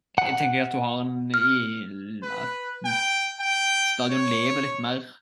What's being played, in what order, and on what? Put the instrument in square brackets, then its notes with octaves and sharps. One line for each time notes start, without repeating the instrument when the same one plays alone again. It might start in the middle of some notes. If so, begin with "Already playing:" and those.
[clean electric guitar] F#5
[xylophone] F6
[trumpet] B4
G5
G5
C#5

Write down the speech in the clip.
Jeg tenker at du har en i Stadion lever litt mer